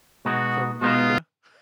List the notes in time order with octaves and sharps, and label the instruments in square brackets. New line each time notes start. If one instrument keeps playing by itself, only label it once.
[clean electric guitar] B2 G#3 B3 D#4 [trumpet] F#4
[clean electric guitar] B2 G#3 B3 D#4 [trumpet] F4